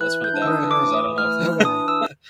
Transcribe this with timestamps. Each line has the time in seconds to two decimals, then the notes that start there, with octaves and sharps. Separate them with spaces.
0.01 E3 F#6
0.24 G6
0.32 D4
0.42 E6
0.47 D#6
0.63 E3
0.71 D6
0.94 A3 D#6
1.18 F6
1.25 E3
1.56 D4
1.65 D#6
1.88 E3 E6